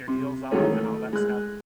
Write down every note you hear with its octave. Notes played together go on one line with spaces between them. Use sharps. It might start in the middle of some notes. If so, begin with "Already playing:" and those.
C3
D#3 E3 F#3 G#3 A3 C#4
A3
G#3 F#6